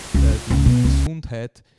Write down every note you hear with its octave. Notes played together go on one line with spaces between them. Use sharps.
C#2
F4
C#2
B2
C#2